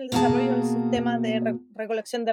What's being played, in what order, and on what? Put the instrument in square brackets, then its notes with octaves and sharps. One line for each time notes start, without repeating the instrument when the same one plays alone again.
[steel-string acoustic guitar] B2 A#3 F4 F#4 G#4 A5